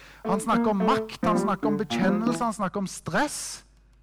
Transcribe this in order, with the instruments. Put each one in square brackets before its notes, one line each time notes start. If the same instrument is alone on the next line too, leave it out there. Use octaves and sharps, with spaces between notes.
[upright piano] A3
A#3
A3
F3
G3
D3
A#2
G3
F3
E3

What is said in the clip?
Han snakker om makt, han snakker om bekjennelse, han snakker om stress.